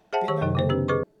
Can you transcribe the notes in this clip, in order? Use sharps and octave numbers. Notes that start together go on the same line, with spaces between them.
G#4 C5 E5 F#5 A5
D#3 G4 C#5 C#6
F#2 C3 F#3 D#4
C#3 A#3 C5
C4 D4 G4 B4
G#4 B4 C5 D#5 C#6 D6